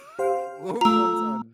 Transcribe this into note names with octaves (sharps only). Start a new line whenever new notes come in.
G4 C5 F5
A3 F4 A#5 E6